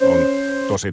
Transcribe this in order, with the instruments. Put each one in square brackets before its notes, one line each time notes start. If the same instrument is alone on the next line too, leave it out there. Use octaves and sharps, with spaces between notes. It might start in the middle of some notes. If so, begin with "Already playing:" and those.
Already playing: [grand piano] C#4 C5